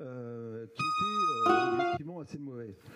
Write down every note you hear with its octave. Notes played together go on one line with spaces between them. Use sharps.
D#6
F4 F#4
F5